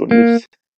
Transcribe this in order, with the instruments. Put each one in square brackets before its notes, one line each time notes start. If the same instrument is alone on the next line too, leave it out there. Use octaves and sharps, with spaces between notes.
[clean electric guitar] A#3